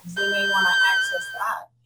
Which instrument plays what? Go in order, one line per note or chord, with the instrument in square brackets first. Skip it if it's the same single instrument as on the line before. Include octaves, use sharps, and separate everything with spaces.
[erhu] G6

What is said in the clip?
Because they may want to access that.